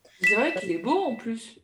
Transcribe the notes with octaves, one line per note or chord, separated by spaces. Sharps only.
B6 E7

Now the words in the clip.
C'est vrai qu'il est beau en plus.